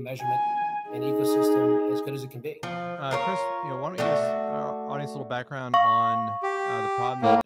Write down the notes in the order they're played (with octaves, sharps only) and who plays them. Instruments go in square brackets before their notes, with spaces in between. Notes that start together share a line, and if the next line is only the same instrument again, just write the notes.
[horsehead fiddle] G#5
D#4 G#4
[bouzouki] F3
F4 A#4 C#5
A3 D4 F#4 E5
[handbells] F5 C#6
[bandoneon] G4
A2 A#3